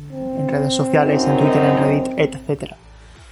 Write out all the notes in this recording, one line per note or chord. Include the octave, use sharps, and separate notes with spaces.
C4
F#2 C#4 D#4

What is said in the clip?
en, redes sociales, en Twitter, en Reddit, etc.